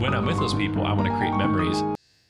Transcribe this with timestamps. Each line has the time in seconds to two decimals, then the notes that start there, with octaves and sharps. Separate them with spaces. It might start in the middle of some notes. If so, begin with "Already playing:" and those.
Already playing: G1
0.08 G3 D#6
0.23 C#6
0.31 G#2
0.38 C6
0.53 D#3
0.76 G2
0.99 A#3 A#5
1.10 G#5
1.21 D#4 G5
1.33 C#6
1.44 D#3 C#6
1.59 D#6
1.67 G#3
1.74 G#5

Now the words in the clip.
when I'm with those people, I want to create memories.